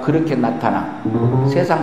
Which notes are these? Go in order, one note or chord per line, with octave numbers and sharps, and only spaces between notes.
D3
D#3
A2
A#2
B2
C3
C#3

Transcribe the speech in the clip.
그렇게 나타나. 세상